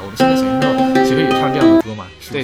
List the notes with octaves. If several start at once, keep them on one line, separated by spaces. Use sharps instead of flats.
C4
C4
C4
G4
D#5
E4